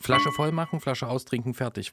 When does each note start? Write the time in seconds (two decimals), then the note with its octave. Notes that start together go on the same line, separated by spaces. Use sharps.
0.12 C#6 B6 F#7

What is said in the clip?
Flasche voll machen, Flasche austrinken, fertig.